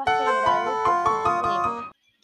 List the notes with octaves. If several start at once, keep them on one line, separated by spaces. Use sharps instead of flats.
A4 F#5
C5
F4 B5
A4
F4 C6
A4 C#6
F4 D#6
F4 D#6
A#3 D#6